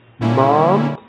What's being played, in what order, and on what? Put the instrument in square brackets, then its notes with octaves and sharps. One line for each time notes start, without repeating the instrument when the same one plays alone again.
[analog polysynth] A#2 D3 G3 A#3 C#4 E4